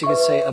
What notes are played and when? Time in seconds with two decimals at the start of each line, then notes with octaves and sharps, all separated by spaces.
0.04 C#6
0.06 E5
0.09 B4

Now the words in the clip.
you could say, a